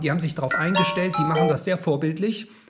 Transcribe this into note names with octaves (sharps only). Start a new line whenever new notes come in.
F6 F#6 A#6 B6
D5 A#5 C#6
G#5 E6
A#4 E5 G5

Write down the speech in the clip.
Die haben sich darauf eingestellt, die machen das sehr vorbildlich,